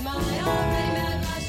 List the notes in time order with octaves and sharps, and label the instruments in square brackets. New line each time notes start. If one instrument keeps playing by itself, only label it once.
[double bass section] A1 E3 F3 [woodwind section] A2 [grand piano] D4 F4
[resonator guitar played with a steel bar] E4 [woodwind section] F4 G#5 [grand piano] G#4 B4 A#5
[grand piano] C5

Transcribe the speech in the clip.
my already mad rush,